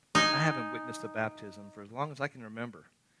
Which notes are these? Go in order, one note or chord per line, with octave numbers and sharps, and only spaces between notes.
D#4 G#5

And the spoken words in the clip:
I haven't witnessed a baptism for as long as I can remember